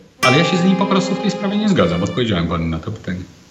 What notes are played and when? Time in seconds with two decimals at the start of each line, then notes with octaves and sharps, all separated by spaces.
0.23 C4 G4 G#4
1.74 D5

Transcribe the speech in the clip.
ale ja się z nim po prostu w tej sprawie nie zgadzam. Odpowiedziałem panu na to pytanie.